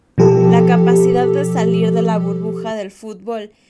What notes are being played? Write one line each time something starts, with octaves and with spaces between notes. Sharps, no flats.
B2 F3 G4 A4